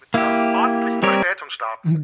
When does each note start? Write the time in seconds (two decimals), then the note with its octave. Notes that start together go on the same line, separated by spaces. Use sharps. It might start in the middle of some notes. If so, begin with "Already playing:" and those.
0.14 A#3 E4 G4
1.03 G3 C4 G4 A#4 C#5